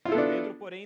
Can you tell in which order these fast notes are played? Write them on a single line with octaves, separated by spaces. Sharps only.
F4 E4 A4 B3 D4